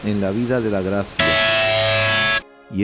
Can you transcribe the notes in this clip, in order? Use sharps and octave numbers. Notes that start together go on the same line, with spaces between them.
C#5 E5